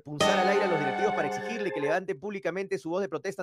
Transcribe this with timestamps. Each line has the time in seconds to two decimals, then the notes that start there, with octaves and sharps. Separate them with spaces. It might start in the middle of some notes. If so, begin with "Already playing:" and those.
0.20 G3 D4 G#4 C5 D#5 F#5 A5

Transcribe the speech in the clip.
punzar al aire a los directivos para exigirle que levanten públicamente su voz de protesta